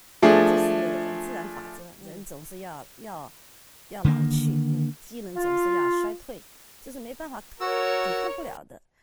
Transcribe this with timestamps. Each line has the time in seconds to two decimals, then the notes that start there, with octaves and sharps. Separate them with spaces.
0.22 F3 A3 D4 G#4
4.04 D3 D#3 G#3 A#3
5.35 F4
7.60 F#4 A#4 C#5 E6